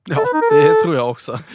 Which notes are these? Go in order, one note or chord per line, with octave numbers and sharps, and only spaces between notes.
A4
B4
D#4
A#4
A4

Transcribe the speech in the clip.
Ja, det tror jag också.